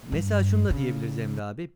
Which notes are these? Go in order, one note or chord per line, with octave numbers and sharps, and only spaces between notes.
G2
C#3